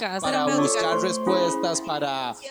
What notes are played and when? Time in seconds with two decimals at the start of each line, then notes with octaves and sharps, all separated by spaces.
0.19 C#6
0.24 C4 D5 D6
0.58 F4 A4 C#5 C#6
0.92 A3 C5 C6
1.26 C#4 E4 G#4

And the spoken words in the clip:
para buscar respuestas, para,